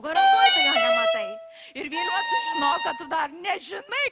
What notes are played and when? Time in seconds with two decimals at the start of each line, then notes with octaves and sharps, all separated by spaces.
0.16 G5
0.45 F#5
0.75 E5
1.94 A#5
2.53 A#5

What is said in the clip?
garantuoju, tu jo nematai. Ir Vilma, tu žino, kad tu dar nežinai,